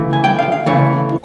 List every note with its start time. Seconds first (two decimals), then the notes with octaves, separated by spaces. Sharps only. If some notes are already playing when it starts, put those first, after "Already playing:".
Already playing: C#3 E3 A3
0.13 G#5
0.24 G5
0.39 F5
0.52 F5
0.66 C#3 E3 A3 C#5